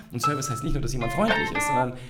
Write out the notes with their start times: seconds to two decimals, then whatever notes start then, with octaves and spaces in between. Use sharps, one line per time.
0.24 E6
1.01 F4
1.28 A4 C5 F#5 A#5
1.55 D4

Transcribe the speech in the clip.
Und Service heißt nicht nur, dass jemand freundlich ist, sondern